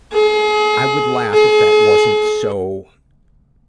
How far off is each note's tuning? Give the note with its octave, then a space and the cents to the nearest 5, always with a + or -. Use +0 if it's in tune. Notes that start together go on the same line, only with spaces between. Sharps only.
G#4 +35
G#4 +40